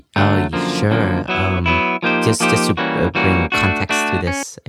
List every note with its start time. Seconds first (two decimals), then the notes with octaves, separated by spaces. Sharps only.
0.16 D3 F#3 A3
0.53 F#2 D3 F3 A#3
0.91 F#2 D3 F3 A#3
1.28 F#3 B3 E4
1.66 F#3 B3 E4
2.03 F3 A#3 D#4 G4 C5
2.40 F3 A#3 D#4 G4 C5
2.77 E3 G3 A#3 C#4 F#4
3.15 E3 G3 A#3 C#4 F#4
3.52 A3 D4 F#4
3.89 A3 D4 F#4
4.27 C#4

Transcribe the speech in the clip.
Oh, sure. Um, just just to uh, bring context to this